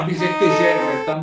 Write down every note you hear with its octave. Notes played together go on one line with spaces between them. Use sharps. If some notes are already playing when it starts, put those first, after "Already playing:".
D#4 D#5
A4
C4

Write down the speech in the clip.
bych řekl, že tam